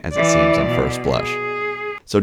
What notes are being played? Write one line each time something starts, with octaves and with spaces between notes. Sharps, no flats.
E3 D5
B2
G#4